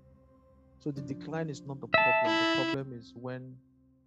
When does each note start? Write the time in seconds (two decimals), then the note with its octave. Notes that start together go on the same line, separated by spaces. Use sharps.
1.94 E5 A5
2.25 E4